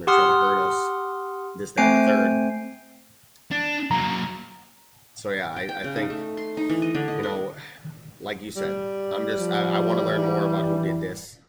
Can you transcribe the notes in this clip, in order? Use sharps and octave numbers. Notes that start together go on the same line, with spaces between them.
G4 F#5 C6 D#6 F6
A3 C4 C5 G#5 C7 D7
D4
F#3 A#3 A#5
G5
G5
C#3
D#4
A3
C6
D#4
E3
D#5
D3
D#5
D4
G3
F3
E3